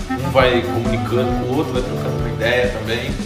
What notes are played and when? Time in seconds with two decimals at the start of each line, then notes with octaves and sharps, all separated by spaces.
0.10 F2 C4
0.24 F3
0.38 E3
0.53 B3
0.67 A2 C4
0.86 A3
0.96 B3
1.16 A3
1.24 B2 B3
1.53 C3
1.82 D3 A3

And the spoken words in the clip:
um vai comunicando com o outro, vai trocando uma ideia também.